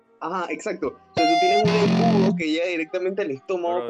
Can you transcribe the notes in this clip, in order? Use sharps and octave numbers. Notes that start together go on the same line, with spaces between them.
F5
F3 G#4
F3 A3